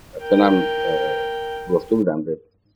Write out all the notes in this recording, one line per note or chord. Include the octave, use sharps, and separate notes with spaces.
A#4 G5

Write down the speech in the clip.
و چونم گفته بودم به